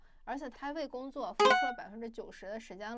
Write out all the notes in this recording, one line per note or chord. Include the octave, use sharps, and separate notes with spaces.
G#4
C5
F#5